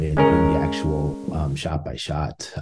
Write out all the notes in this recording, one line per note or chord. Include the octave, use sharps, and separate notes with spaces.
G#3 C#4 A#4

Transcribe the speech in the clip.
in in the actual um, shot by shot.